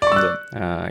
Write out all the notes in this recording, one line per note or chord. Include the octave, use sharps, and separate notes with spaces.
D5 C#6 E6 F#6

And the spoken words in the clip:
Да.